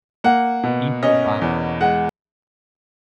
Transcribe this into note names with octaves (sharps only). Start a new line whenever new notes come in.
A#3 F#5
B2
C#4 D#5
E2
G#3 F#5